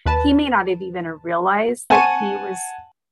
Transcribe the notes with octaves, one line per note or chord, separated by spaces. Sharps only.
D#2 B4 A5
C4 F#5 G#5 A5 C#6 D#7